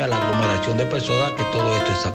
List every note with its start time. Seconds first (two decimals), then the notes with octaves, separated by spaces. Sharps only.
0.11 E4 F4
0.21 D#4
0.33 D4
0.43 D#4 F4
0.75 A#4
1.07 C#5
1.38 D#4 C5
1.59 E4
1.70 C5
1.80 F4